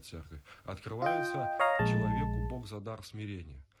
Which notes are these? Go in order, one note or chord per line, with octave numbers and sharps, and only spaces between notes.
F4 D#5 G5
C#5 D#5 F5 A#5
A#1 G#3 A5